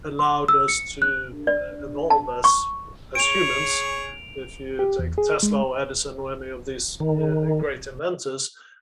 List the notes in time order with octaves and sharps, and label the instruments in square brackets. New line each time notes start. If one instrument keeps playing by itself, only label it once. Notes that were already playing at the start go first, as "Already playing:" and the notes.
[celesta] C6
E6
C#7
F#6
[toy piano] D5
A5
C#6
[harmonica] G#4 C#5 [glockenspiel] D7 F7
[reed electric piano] G4
E2
G#4
G#3
[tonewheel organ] D#3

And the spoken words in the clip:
allowed us to uh, evolve as as humans if you take Tesla or Edison or any of these uh, great inventors,